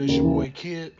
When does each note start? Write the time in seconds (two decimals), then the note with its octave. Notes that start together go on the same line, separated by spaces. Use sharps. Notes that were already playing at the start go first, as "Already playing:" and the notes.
Already playing: C#3
0.08 D#2
0.23 E3